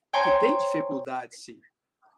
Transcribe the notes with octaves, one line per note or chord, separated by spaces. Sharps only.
C5 C#5 G5 G#5 A#5 C6